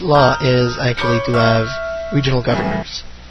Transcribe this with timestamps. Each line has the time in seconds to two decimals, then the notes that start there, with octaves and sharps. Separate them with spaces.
0.15 A5 A#5 D#6 F6 G6
0.97 C#5 B5 D6 G6 C#7
1.34 E5 C#6 E6 F6
2.50 F#2 A2 C#3 E3 G3